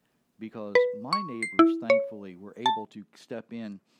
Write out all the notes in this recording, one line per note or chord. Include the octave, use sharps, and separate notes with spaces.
B4
C#6
C7
E4
C#5
A5